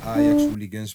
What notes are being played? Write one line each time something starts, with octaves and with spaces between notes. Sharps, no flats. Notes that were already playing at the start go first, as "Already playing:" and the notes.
D4